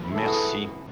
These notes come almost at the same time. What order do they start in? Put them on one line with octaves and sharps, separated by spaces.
E4 A4 G#4 F#4 B3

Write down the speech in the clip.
Merci,